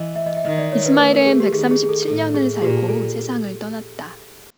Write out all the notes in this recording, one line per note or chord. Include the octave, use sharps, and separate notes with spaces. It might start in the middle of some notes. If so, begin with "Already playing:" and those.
Already playing: E3 D#5
E5
D#5
E5
D#3 D#5
D5
C#5
B4
A#4
A3 B4
A#4
A4
G#4
G4
D#3 G#4
G#4
G#4
A4
A2 A4
G#4
G#4
A#2 G4
A4